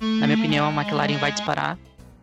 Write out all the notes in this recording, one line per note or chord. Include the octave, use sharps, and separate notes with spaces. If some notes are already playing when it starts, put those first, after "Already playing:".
Already playing: A3
G#3
G#3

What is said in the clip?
na minha opinião, a McLaren vai disparar